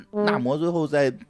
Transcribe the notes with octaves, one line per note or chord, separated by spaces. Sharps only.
G#3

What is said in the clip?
纳摩最后在